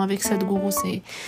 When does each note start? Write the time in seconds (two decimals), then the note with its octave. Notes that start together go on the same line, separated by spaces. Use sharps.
0.25 A3
0.56 D4
0.77 C#6